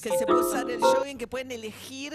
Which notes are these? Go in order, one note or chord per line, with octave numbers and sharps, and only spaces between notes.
C5 A5
D#4 F4 G#4 E5 D#6 E6
C#4
G4 B4 C5 A5 A#5